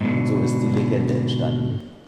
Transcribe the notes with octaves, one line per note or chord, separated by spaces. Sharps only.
G#2 B2 D3